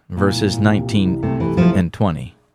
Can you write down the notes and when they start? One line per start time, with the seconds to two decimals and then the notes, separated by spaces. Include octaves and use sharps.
0.17 A#2 E3
0.34 C2
0.52 C2
0.70 C3
0.87 E3
1.05 C2
1.23 C3 A3
1.40 C3 E3
1.57 F3 E4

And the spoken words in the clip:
Verses 19 and 20.